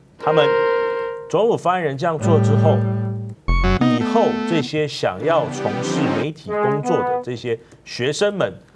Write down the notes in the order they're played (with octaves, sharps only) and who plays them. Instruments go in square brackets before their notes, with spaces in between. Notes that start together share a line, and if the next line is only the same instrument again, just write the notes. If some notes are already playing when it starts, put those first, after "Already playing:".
[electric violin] A#4 C5
[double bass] A2 G3
[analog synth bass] F1 [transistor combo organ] C#6
[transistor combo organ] F#2 F#3
[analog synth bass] B3 [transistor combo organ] D#4
[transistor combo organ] A3
[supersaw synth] C#3 E3 D4
G3 B3 G4
D3 F3 C4 C#4 D#4
[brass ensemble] G#3
B3